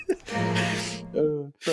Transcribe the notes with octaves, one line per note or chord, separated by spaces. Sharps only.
A2 F3 G#3 A#3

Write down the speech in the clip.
Э,